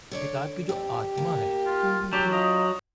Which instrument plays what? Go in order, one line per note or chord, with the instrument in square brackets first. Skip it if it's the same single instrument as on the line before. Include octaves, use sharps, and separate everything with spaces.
[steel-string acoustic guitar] D3 C#5 D5
[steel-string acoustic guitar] F2 [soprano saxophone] G4
[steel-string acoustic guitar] A#3
[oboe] F4
[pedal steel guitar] F#3 [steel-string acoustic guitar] D4 [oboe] G4 [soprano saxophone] A5
[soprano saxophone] F4 [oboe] D#5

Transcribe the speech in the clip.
किताब की जो आत्मा है हम्म, हम्म, हम्म,